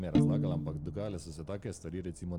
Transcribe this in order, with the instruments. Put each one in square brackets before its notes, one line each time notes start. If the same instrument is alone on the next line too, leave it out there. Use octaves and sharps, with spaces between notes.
[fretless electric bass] D3 A#3 D4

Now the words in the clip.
mi je razlagala, ampak dogajale so se take stvari, recimo,